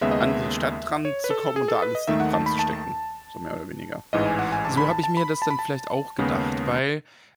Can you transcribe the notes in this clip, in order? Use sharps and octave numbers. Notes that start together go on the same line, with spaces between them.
D#2 C#3 G#3 B3 E5
D#5
E5
C#5
B4
A4
G#4
A4
B4
D#5
D#2 D#3 A3 E5
F#5
A5
B5
A5
A1 G#2 E3 D#5
G#5
F#5
G#5
A5
B5
A5
A5
B5
A5
B5
A5
D#2 C#3 G#3 B3